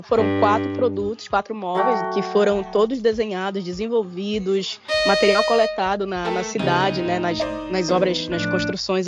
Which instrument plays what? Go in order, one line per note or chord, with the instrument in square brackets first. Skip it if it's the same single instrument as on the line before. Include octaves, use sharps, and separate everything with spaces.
[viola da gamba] G2
[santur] F#3 A3 F#4 G5
[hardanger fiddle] D#5
[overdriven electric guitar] A3 [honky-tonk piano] A4 A#4 G5
[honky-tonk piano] D2 G4 [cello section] C#3 B3 [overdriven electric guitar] D#4
[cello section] A2
[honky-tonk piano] C5 D5 D#5
[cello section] E3 [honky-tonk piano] B3 C5
[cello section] A2 F3 [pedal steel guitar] D4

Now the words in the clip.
foram quatro produtos, quatro móveis, que foram todos desenhados, desenvolvidos, material coletado na, na cidade, né, nas, nas obras, nas construções